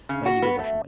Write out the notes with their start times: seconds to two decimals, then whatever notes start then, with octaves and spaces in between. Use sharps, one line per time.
0.09 C#3
0.26 F#4
0.42 B3
0.59 A3